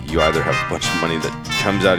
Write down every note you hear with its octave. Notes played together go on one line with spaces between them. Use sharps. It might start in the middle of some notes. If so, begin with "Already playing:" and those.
G3 D4 G4 D5 F5
C5 D#5
A#3 F4 G4
C4 F4 A4